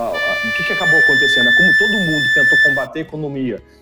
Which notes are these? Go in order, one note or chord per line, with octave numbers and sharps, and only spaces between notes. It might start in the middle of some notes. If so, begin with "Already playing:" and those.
D5
A6